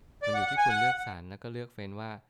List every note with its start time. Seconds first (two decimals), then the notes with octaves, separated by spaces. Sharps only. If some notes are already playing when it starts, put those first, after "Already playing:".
0.23 D5
0.34 F#5
0.46 F#5
0.58 G#5
0.69 F#5